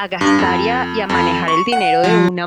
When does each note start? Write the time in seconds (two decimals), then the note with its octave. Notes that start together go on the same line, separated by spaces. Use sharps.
0.21 G2
0.39 F2
1.09 F2
1.48 C#6
1.72 F#5
2.04 F3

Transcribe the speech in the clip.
gastar y a, y a manejar el dinero de una